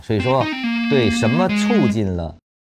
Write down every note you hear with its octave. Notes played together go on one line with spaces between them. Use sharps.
C4
D#4
C4
A#3
G#3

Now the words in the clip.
所以说，对什么促进了？